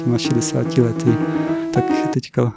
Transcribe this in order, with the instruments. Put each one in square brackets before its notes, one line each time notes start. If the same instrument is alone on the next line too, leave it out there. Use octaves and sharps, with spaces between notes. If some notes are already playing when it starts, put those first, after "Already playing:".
Already playing: [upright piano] E3
D#3
E3
E3
D#3
E3
D#4
E4
F#4
D#4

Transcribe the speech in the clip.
těma 60 lety, tak teďka